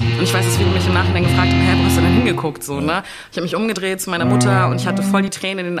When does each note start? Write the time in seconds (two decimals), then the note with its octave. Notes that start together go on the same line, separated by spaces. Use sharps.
0.01 A#2 A#3
0.54 F#2 F3
1.22 C3 F4
4.19 B2
4.79 G3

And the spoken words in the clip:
und ich weiß, dass viele mich im Nachhinein gefragt haben, hä, wo hast du denn hingeguckt so, ne? Ich habe mich umgedreht zu meiner Mutter und ich hatte voll die Tränen in den